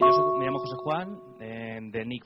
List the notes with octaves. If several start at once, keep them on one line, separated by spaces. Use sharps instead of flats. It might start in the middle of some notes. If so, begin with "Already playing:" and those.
F#4 E5 C#6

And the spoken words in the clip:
yo soy- me llamo José Juan, eh, de Nick